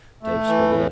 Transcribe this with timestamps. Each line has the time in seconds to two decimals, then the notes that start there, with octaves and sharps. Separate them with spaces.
0.23 A3
0.47 E3
0.72 A2